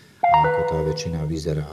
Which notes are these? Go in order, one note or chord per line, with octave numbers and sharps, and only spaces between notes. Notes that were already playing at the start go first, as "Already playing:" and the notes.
F5
A#5
B4